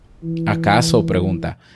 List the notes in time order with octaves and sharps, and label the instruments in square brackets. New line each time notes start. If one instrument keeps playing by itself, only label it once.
[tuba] E3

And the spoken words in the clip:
¿Acaso, pregunta,